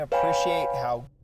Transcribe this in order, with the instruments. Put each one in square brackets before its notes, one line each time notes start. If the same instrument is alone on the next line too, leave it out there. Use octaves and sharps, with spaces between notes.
[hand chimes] B4 C#5 F5 G5 G#5 B5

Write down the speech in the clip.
appreciate how